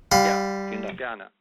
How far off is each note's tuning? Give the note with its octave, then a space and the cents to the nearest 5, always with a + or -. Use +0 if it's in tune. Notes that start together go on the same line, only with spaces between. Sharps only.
G3 +0 F5 +25 B5 +40